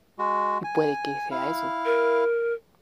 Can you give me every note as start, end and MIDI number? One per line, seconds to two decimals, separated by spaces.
0.18 0.58 56
0.18 0.58 66
0.64 1.28 80
1.31 2.24 64
1.31 2.24 77
1.85 2.54 70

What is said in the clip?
Y puede que sea eso.